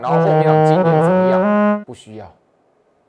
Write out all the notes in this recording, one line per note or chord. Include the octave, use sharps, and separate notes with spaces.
E3
D#3
D#3
F#3
E3
D#3
E3
F#3
G#3